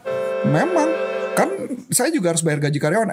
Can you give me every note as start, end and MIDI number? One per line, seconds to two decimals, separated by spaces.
0.06 1.68 55
0.06 1.68 57
0.06 1.68 72